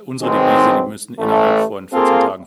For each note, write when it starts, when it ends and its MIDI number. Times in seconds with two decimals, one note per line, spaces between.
0.21 0.86 35
0.21 0.86 51
0.21 0.86 56
0.21 0.86 60
1.19 1.64 33
1.19 1.64 57
1.93 2.25 58
1.93 2.25 60
1.93 2.25 65
1.93 2.25 68
1.93 2.25 69